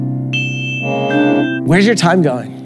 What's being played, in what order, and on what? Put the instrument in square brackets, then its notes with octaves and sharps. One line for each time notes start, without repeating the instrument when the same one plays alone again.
[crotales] E7 G7
[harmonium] C#3 G#3 A#3
[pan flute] D4 [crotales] G6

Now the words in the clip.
Where's your time going?